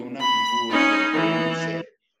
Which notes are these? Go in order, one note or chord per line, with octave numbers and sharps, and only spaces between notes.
B5
C#4 D#4
E3